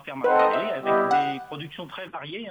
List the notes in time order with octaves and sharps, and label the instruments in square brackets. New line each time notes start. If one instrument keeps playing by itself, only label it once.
[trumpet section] C4 D#4 A4 C5 F#5 [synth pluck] B4
[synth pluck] D#5
E5
[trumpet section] G3 B3 E4 G4 D#5
[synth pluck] F#5